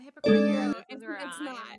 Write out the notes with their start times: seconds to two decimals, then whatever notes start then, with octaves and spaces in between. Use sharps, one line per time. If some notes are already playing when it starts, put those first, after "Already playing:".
0.24 G#3 D4 A4 D5